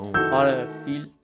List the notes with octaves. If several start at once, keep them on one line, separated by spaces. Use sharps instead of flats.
D#3 E4 F#4 A4 E6 G6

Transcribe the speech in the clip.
اومد آره فیل.